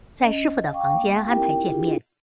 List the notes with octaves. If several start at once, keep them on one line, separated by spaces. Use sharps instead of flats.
C#4 D#5
F5 G5 C#6 D6
A#3
C4 D#4 E4 G4 A#4 G5
D4 E4 F4 G4 G#4